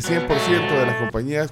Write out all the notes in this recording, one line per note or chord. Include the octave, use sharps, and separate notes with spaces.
F#3 B3
G#2 F#3 A3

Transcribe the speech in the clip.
100% de las compañías